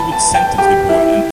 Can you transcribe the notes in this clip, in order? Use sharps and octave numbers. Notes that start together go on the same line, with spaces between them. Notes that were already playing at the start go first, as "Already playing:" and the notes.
Already playing: A5 B5
A5
G5
G4
E4